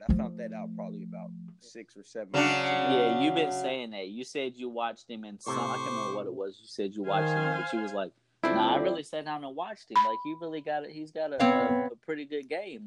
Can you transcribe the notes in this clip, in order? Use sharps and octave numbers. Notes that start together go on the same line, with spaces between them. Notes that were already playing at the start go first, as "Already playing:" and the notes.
F3 A3
C#3 F#3 D4
A2 C3 C5 C#6 D6
D#3 C5 F5 G#5
D2 G3 C4 E4 F4 A4 D5
B5
B3 C4 C#5 F5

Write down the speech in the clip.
I found that out probably about six or seven months ago. Yeah, you've been saying that. You said you watched him in some. I can't remember what it was. You said you watched him in, but you was like, "Nah, I really sat down and watched him. Like he really got it. He's got a, a, a pretty good game.